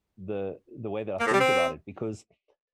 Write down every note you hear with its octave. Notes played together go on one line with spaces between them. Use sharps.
A#3
A2
G3
C4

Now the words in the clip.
the the way that I think about it, because